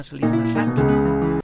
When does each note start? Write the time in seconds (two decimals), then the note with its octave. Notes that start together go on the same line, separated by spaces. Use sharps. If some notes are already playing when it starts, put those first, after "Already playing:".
0.22 A#2 D#4
0.33 E4
0.44 E4
0.55 A#2 D#4
0.67 B2
0.77 C#2 C#3
0.88 B3
1.05 E3
1.21 E3